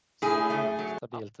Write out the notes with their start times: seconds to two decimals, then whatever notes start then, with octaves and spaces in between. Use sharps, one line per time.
0.22 A2 G#4
0.50 A3
0.79 F#3